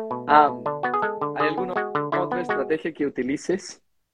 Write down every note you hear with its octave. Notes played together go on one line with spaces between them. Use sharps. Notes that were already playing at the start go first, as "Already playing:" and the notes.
Already playing: A3
B2
A3
B2
D3 D4
B3 F#4
G#4
G#3 A4
D3
D3 G#4
B3
G#3 F#4
D3
D3 E4
B3
G#3 F#4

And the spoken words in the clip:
¿Hay alguna otra estrategia que utilices